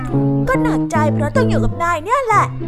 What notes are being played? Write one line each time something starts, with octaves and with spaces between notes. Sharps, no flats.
C#3 C#4
D#3 D#4
A2 A3
A2 A3